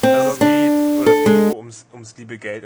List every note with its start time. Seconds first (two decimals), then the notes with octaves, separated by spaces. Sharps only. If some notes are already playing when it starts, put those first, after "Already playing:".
0.03 C4
0.41 D4
1.06 A4
1.26 G#3